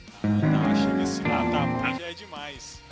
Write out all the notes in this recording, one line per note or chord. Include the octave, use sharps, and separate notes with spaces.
G#2
D#3 F#3 B3 C4 D4
F#3 G#3 A#3 C#4
E2 A#2 D4
C4